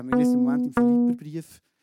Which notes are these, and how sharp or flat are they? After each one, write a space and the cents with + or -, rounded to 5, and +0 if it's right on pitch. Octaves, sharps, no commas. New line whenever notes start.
B3 +5
B3 -45